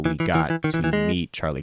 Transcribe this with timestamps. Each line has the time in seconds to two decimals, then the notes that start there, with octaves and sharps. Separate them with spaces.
0.05 E3
0.20 E3
0.35 E3
0.50 E3
0.64 D#3
0.74 E3
0.84 E3
0.93 G#3